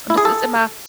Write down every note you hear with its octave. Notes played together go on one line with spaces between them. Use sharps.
E4
G#4
A4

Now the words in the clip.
Und es ist immer